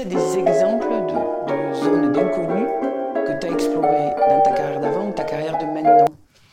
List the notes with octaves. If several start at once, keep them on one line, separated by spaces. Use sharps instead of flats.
C#4 F#4 A4 C5
G#4 C#5 E5
D#4 F#4 B4 D5
F4 A#4 D#5 G#5
E4 G4 A#4 C#5
D4 F4 G#4
A4 C#5 E5
E4 G4 A#4 C#5
C#4 E4 G4 C5
E4 G#4 C#5 E5
D4 F4 A#4
A4 D5 F#5
A#4 D5 G5
G4 A#4 C#5
E4 A4 C5
A#4 D#5 F#5 A5
B4 E5 G#5
A#4 C#5 F5